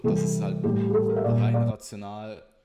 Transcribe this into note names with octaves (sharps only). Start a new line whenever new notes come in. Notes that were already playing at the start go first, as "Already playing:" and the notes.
C3 E3 G3 A4
A2 G3 G4
G4
A4
A#4
E5
A#2 G3 D5
D5